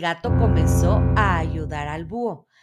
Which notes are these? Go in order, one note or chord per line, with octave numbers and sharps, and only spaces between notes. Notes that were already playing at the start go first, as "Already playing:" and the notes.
B1 F2